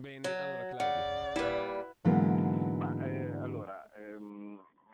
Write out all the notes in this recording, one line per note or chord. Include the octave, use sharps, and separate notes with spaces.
F#3
C#3 D5 F#5
A#2 G3 E4 B4
G#2 D3 E3 F#3 A#3 B3